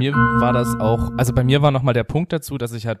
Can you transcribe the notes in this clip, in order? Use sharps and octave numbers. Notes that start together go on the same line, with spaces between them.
C2 B2 A#3 C6 E6 F#6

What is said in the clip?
mir war das auch, also bei mir war nochmal der Punkt dazu, dass ich halt